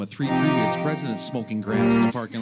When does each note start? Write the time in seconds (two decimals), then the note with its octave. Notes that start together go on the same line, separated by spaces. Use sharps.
0.21 C3 F3 D#4 G4
1.68 A#2 G3 A#3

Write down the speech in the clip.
with three previous presidents smoking grass in a parking